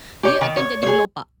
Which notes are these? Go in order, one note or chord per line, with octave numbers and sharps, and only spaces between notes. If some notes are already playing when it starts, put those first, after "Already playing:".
G4 C#5
D#3
C#5
G#4 C#5